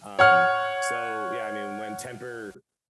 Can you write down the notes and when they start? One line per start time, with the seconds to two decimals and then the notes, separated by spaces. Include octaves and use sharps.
0.19 C#5 F#5 F6